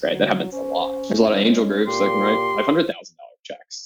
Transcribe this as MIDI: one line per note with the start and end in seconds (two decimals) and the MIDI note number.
0.10 0.39 50
0.10 0.51 54
0.52 1.28 61
0.52 1.08 72
1.29 1.78 56
1.29 1.82 61
1.87 2.53 46
1.87 2.85 67
1.87 2.83 84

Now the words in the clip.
Right? That happens a lot. There's a lot of angel groups that can write five hundred thousand dollar checks.